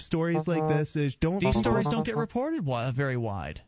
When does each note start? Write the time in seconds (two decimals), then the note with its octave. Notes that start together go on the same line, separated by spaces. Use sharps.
0.34 D#3
0.47 D#3
1.44 C3
1.54 A#2
1.65 A#2
1.74 C3
1.85 D3
1.96 D#3
2.16 D3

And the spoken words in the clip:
Stories like this is don't These stories s- don't get reported wi- very wide.